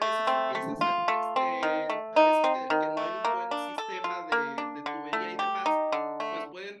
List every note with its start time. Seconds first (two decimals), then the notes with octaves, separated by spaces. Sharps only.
0.02 A3
0.27 C4
0.55 A3
0.81 F4
1.08 A3
1.36 C4
1.63 D#3
1.90 A3
2.16 D#4
2.44 C4
2.70 D#3
2.97 A3
3.25 A#3
3.51 D4
3.78 A4
4.04 F4
4.32 A#3
4.58 D4
4.86 D3
5.13 A3
5.39 G4
5.66 D#4
5.92 D3
6.20 A3